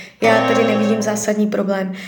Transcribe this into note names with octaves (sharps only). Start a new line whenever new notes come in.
A#2 C4 C#5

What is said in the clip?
Já tady nevidím zásadní problém.